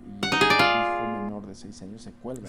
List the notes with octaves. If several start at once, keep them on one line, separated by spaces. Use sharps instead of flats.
F#5
D#4
G#4
D5
F4